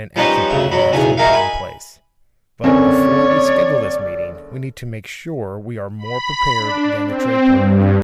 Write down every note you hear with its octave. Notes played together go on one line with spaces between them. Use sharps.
F3 G3 C#4 D#4 B4 C5
D2 C#3 E5
F2 F#3 B5
B1 E2 C#3 G#4 G#5
D#4 F#4 G#4 A#4 E5 F5
G#5 B5
F#1 D3 C4 C#5 D5 G#5
B5
D4
C4
G2